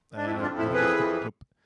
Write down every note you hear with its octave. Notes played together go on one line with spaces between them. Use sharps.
D4
F2 E4
D4 F4
F2
E4
E3 G#4 B4
F2